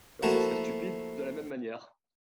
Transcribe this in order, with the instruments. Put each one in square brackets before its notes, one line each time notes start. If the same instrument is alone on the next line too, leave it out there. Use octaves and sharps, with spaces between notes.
[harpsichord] F3 A3 A#3 E4 F#4